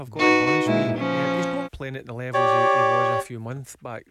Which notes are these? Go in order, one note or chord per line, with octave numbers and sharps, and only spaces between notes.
D#4 F#4 B4
A#2 G#3 E4
F3 C#4
G4 C#5 D5